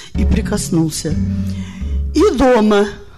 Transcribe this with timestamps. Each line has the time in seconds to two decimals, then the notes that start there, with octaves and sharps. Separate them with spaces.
0.15 C#2 F#3
0.36 C#3 B3
1.07 F#1 G3
1.81 C#2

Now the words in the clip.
и прикоснулся. И дома,